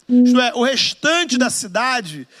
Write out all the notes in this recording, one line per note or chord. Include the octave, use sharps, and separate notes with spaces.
B3
B3